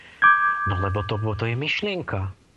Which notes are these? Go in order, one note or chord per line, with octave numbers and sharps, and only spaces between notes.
D6 G6 G#6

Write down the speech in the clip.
No lebo to, to je myšlienka